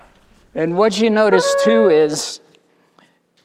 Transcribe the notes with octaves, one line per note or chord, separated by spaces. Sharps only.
A#4
B4
C#5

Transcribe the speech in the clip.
And what you notice too is